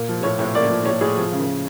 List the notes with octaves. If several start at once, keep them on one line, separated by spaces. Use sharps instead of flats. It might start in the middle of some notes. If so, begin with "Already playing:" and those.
Already playing: A#2 A#3
F3
A2 C#5
A2
A#3 D5
F3
A2 C#5
A2 G#4
F3
C#3